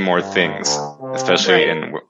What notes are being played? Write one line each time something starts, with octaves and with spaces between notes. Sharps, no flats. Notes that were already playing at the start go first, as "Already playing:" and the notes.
G2
D2
C3
A#4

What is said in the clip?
more things, especially right. in w-